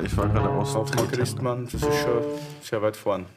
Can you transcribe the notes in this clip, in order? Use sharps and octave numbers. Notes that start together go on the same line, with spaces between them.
G#2
G2
G#2
C3
C#3
C#3
D3